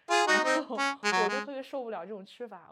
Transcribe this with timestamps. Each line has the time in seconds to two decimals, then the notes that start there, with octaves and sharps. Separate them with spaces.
0.10 F4 G#4
0.27 D#4 F#4
0.44 C4 D#4
0.78 C#4
1.04 G#3
1.12 F#3
1.28 G#3